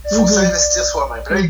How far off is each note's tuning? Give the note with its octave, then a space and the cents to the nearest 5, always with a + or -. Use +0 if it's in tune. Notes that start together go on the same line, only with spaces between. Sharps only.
D5 +15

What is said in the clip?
Il faut mhm. s'investir soi-même. là, il mhm.